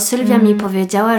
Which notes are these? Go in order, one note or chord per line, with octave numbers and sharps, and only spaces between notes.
G#3